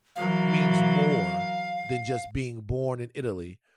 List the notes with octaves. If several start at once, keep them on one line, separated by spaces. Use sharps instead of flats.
E3 F#3 A#4 F5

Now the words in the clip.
means more than just being born in Italy